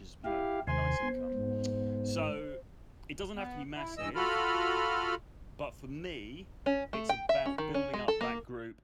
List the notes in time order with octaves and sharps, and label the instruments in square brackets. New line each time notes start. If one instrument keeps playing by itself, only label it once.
[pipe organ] E4 G4 F5
[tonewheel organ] D#2 C3 D#3 [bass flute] C5 [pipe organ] G#5 C6
[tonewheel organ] B3
[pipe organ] G#2
[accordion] B3
E4
G2 E3 D#5 E6
F4 F#4 A4 B5 F6
[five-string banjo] C#4
A3
G5
E5
C#4
D#3
C#4
G#3
A4
A#3